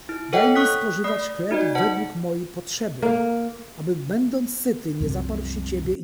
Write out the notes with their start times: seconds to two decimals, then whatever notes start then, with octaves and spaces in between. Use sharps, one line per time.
0.09 E4
0.33 A4 C5 C#5 D#5 F#5 G5
0.55 C#6 D#6 F#6 B6
1.04 A3 D5 D#6 C7
1.51 D#4 F#4 D5 D#5
1.75 C5 F#5 A5
3.02 A#3
5.00 C2 F#2 C3 F3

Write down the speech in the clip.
Daj mi spożywać chleb według mojej potrzeby aby będąc syty nie zaparł się Ciebie i